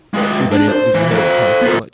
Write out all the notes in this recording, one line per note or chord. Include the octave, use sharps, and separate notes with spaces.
G#3 B4
D4
C5
E3
A4 C5
B3 F4